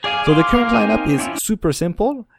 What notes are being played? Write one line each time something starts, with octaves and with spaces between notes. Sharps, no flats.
G#4 D5 F5 G#5
F5 C6 D6
A#3 A#4 F5
C4 D#4 A#4 C5 G#5
C#4 D4 E4 F4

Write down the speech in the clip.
So the current lineup is super simple.